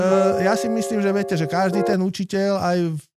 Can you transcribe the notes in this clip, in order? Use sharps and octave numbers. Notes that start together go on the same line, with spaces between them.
G4 C#5 F5 G#5
F4 A#4 C#5 F5 G#5